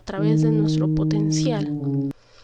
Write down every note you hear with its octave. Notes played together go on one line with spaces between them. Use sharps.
D#3
D#3
D3
C#3